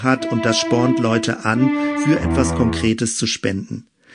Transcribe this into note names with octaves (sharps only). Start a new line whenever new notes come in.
E4
D4
E2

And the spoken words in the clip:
hat und das spornt Leute an, für etwas Konkretes zu spenden.